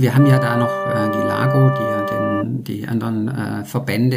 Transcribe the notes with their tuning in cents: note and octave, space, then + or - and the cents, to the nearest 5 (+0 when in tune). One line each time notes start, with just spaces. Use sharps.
G3 +5 D5 +0